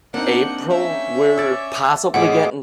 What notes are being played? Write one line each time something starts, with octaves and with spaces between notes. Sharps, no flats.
A#3 C4 D4 D#4 F#5
C#4 A#4 E5
C#5 D5 E6 A6
A2 G#3 G#4 C#5 F#5 B5 D6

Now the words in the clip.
April, we're possibly getting